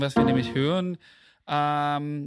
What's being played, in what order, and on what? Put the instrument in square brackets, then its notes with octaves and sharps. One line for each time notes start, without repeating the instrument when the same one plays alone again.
[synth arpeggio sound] G#1 D2 A#3 F4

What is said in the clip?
was wir nämlich hören. Ähm,